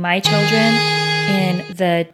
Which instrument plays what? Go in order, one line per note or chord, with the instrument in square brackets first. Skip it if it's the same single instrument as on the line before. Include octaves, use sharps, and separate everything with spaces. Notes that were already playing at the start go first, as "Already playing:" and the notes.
[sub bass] D#3 [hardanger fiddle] G#4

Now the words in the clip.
my children in the